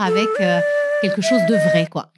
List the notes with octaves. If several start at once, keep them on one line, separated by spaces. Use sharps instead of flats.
A4
D5
E5
D#5